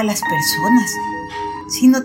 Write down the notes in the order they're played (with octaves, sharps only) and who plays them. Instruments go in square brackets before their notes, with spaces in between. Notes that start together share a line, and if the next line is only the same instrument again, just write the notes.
[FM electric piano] A#5 A#6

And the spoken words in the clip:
a las personas, sino